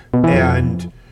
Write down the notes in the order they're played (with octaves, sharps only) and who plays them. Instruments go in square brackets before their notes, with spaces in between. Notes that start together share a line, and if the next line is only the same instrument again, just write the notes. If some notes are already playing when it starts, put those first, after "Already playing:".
[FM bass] B2
E3
F2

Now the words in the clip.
And,